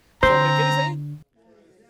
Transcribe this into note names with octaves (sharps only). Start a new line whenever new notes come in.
D3 C4 C5 A#5